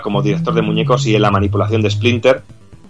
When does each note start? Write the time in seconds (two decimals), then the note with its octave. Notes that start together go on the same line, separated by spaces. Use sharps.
0.14 C#3
0.32 E3
0.49 E3
0.66 E3
0.84 C#3
1.07 B2
1.31 G#2
1.40 F#2
1.51 G#2